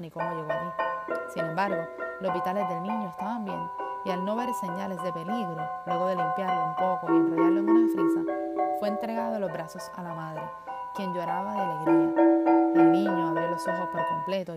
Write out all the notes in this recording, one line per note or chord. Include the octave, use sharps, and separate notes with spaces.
C5 E5 A5 C6
C5 E5 A5 C6
C5 E5 A5 C6
F#4 B4 E5
F#4 B4 E5
F#4 B4 E5
F#4 B4 E5
C5 F#5 A5 C6
C5 F#5 A5 C6
C5 F#5 A5 C6
C5 F#5 A5 C6
G4 C5 G5 B5
G4 C5 G5 B5
G4 C5 G5 B5
G4 C5 G5 B5
C5 F#5 C6
C5 F#5 C6
C5 F#5 C6
C5 F#5 C6
C5 F#5 C6
C5 F#5 C6
C5 F#5 C6
C5 F#5 C6
E4 G4 B4
E4 G4 B4
E4 G4 B4
E4 G4 B4
G4 D5 F#5
G4 D5 F#5
G4 D5 F#5
G4 D5 F#5
C5 E5 A5 C6
C5 E5 A5 C6
C5 E5 A5 C6
C5 E5 A5 C6
C5 G5 B5
C5 G5 B5
C5 G5 B5
C5 G5 B5
E4 B4 D5 F#5 A5
E4 B4 D5 F#5 A5
E4 B4 D5 F#5 A5
E4 B4 D5 F#5 A5
C5 E5 B5
C5 E5 B5
C5 E5 B5
C5 E5 B5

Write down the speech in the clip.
ni cómo llegó allí. Sin embargo, los vitales del niño estaban bien, y al no ver señales de peligro, luego de limpiarlo un poco y enrollarlo en una frisa, fue entregado a los brazos a la madre, quien lloraba de alegría. El niño abrió los ojos por completo